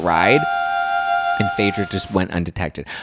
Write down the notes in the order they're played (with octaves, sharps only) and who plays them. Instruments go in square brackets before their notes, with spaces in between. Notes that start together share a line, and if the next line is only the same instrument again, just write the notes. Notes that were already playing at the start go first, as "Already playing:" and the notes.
[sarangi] F5 [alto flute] G5